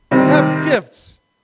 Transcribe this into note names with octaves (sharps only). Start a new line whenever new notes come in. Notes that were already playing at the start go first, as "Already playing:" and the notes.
C3 D#3 G3 C4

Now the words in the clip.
have gifts